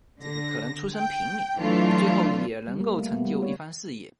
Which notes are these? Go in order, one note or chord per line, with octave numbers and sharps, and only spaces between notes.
D3 A#6
G5
E3 F#3 A3 D4 F4
G3
A#3
A3
B3
G3
C#5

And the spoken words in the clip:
这个可能出身平民，呃，最后也能够成就一番事业。